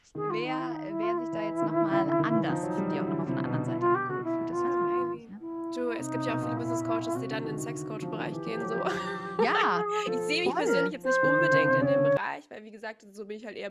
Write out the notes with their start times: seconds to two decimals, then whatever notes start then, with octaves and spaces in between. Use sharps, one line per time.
0.15 D#3 G#4
0.30 F4
0.45 D#4
0.59 E4
0.74 D#4
0.88 E4
1.03 F4
1.18 E4
1.33 E3
1.62 D#3
1.91 C#3
2.06 D3
2.19 D#3
2.34 E3
2.49 F3 D#4
2.63 F#3
2.77 G3
2.93 F#3
3.06 D3 E4
3.27 C3 E4
3.45 B2 E4
3.50 D#4
3.65 E4
3.80 F4
3.95 G4
4.09 F#4
4.24 E4
4.52 F4
5.40 E4
5.98 C3 D#4
6.14 C3
6.28 B2
6.42 A#2
6.57 E4
7.15 C3 F#4
7.30 D3
7.44 D#3
7.58 D#3
8.02 F3
8.17 D#3
8.31 E3 G4
8.46 F3
8.61 F#3
8.76 F3
9.48 G#4
10.07 F3 A4
10.65 A#4
11.04 C5
11.23 D#3
11.38 D3
11.52 C#3
11.67 C3
11.81 C#3 C#5 D5
11.96 D3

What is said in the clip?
wer, wer sich da jetzt nochmal anders von dir auch nochmal von der anderen Seite abgeholt fühlt. Das Ja, weiß man ja auch nicht, maybe. ne? Du, es gibt ja auch viele Business Coaches, die dann in den Sex-Coach-Bereich gehen, so. Ja, Ich sehe mich Voll. persönlich jetzt nicht unbedingt in dem Bereich, weil wie gesagt, so bin ich halt eher